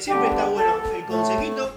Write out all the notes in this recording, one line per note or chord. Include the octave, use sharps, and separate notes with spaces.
D3 G3 B3 G4
A4
A2 A3